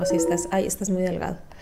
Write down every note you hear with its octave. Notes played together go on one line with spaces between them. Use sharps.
C#5
E4
B4
F4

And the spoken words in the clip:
Así estás, ay, estás muy delgado.